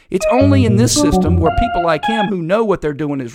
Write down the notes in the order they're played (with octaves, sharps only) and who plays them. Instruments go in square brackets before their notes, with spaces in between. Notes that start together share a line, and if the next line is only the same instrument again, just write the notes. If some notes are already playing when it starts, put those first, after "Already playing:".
[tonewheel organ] D#5
G2
A#2
D4
F#3
F2
F5
G#5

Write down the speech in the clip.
It's only in this system where people like him who know what they're doing is